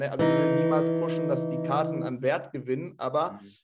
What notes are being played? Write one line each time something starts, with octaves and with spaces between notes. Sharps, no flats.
E3 D#4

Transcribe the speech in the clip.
Ne? Also wir würden niemals pushen, dass die Karten an Wert gewinnen, aber mhm.